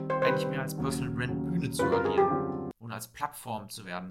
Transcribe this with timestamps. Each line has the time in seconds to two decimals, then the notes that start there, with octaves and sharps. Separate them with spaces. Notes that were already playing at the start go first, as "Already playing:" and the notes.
Already playing: D#3 G3 C4
0.10 C5
0.22 C5
0.27 D#3 G3 C4 B4
0.78 D#2 C#3 F#3
1.29 D#2 C#3 F#3
1.79 F#2 D3 G3 C4 F4 B4
1.92 A#4
2.05 G#4
2.18 G4
2.30 F#2 D3 G3 C4 F4